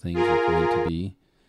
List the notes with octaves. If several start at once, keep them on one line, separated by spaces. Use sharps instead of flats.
F4 G#4 A#4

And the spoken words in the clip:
things are going to be,